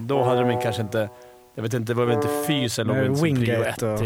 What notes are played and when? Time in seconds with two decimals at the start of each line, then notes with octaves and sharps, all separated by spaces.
0.14 B2
2.06 D3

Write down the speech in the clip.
Då hade de kanske inte... Jag vet inte, det var väl inte fys eller något som prio Wingate ett och-